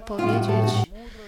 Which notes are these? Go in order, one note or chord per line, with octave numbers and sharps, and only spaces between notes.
A2 F4
F4
A2 F#4
A2 A4
A2 F#4